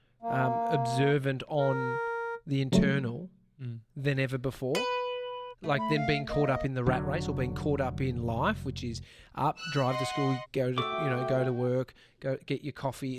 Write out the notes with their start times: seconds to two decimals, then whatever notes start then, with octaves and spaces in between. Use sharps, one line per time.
0.22 A#3
1.59 A#4
2.72 C#3 F#3 G3 A3
4.75 B4
5.64 A3
5.78 B5
5.96 F5
6.29 A#3 D#5
6.86 F1 D3 F#3
9.58 E6 F#6
9.88 D#5 F#5 C6
10.78 A3 F#4 E5 G5 D6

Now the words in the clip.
um, observant on the internal Mm. than ever before? Like then being caught up in the rat race or being caught up in life, which is up, drive to school, go to you know, go to work, go get your coffee.